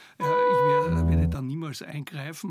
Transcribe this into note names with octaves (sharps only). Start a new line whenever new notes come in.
B4
E2